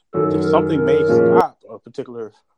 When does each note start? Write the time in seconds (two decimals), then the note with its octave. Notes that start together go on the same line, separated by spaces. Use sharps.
0.14 F#2 D#3 F#3 A4
0.45 A#4
0.77 A#4
1.08 A#2 F3 G#3 C#4 F4